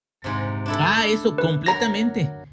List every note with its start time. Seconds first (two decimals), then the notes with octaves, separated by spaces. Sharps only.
0.24 G#2 C3
0.66 D4 E4 A4
1.38 B4
1.66 F#3 A#4 A#5 A#6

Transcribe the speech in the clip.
Ah, eso, completamente.